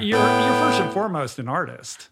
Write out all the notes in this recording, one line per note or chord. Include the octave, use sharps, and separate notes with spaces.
A2 B3 G5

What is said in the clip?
you're you're first and foremost an artist.